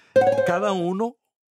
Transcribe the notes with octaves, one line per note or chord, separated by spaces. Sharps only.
C5
F#5
C#5
G#5
C5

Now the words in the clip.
Cada uno